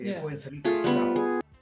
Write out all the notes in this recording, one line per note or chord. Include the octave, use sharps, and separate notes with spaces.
A3 F4 G#4
G3 B3
G#4